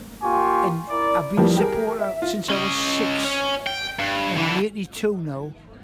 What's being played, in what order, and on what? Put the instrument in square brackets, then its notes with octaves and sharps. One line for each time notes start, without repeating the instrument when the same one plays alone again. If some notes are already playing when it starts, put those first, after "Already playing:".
[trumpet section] A#3 F4 G4 G#5 C#6
E4 A#4 D5
[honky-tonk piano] F2 E3 F3 G3 A#3 G4
G4 G#4 A#4
E5
F4
[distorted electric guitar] C#4 D#5
C#4
G5
G2
D3 E3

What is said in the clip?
And I've been a supporter since I was six, and I'm 82 now.